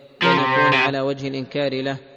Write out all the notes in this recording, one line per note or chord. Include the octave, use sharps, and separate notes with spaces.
F3 A#4
C3
C5
C3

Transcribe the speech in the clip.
بان يكون على وجه الانكار له